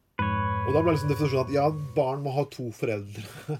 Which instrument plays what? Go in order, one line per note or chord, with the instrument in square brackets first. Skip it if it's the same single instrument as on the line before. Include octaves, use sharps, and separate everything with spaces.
[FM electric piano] F2 G#2 [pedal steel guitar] B4 C#5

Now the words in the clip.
Og da ble liksom definisjonen at ja, barn må ha to foreldre.